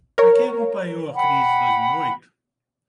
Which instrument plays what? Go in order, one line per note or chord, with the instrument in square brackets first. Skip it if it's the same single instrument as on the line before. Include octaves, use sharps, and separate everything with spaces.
[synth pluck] A#4 C#5
[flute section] F#5 G5 B5